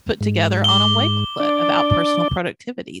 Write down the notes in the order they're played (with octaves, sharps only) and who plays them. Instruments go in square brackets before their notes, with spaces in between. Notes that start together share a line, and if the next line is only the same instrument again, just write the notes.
[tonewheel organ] G#2
[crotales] D6 G7
[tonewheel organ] D4 D5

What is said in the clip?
put together on a Wakelet about personal productivity.